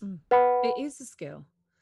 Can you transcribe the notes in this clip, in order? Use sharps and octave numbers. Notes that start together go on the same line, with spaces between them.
B4 F#5 B5